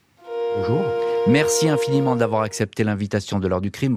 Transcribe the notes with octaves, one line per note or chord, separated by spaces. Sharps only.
F4 A#4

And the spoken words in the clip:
Bonjour. Merci infiniment d'avoir accepté l'invitation de l'heure du crime.